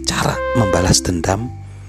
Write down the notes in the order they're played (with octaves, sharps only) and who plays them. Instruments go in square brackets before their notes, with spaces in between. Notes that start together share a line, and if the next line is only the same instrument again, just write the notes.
[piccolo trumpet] C5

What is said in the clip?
cara membalas dendam,